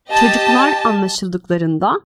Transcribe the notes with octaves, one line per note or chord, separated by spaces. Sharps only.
G4 D#5 A5